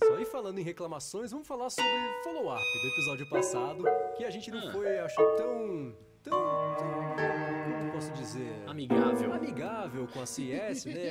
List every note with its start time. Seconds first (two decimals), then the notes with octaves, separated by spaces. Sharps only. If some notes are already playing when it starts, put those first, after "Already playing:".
0.02 A4
1.78 B4 A#5
2.58 D#6
3.33 E4 F#4 C#5 D5 G5 B5
3.56 B5
3.83 A4 A#4 C#5 F#5
4.84 C5 D5 D#5
5.17 E4 A4 D#5 G5 B5 C#6
6.32 D#3 D5 C6 C#6
7.18 G4 A4 G#6
8.90 A2 A#3 B3 G4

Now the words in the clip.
só? E falando em reclamações, vamos falar sobre follow-up do episódio passado, que a gente não ah. foi, acho, tão. tão. tão. como posso dizer? Amigável. Amigável com a CS, né?